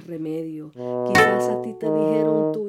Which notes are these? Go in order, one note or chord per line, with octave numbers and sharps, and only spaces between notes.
B2
F#4 A4
D#3